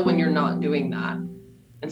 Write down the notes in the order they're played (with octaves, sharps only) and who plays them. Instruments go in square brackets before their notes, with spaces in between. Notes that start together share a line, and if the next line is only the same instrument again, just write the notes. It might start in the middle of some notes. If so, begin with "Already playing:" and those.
[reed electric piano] F3 G3 B3 G4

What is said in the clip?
when you're not doing that and